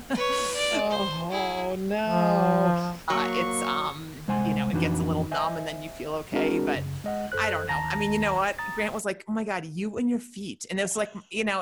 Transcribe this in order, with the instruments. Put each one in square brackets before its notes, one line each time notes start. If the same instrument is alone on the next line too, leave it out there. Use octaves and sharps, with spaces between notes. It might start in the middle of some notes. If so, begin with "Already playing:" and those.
[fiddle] B4 C#5
D5
C5
E4 G#4
[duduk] F3
[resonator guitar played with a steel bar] F#3 [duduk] A#3 [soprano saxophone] C#6
[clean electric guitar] C2 G#3 C5 F#5 G#5 C6
F2 E3 D4 D#4 F#4 B4
C5 D#5 E5 G#5
[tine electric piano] G#3 C4 D4 F#4 G#4 A#4
F#2 C#3
G#3 D#5 F#5
F#2 A4 C5 F#6
D#2 D#3 A5 A#5 A#6
A#5 D#6 A6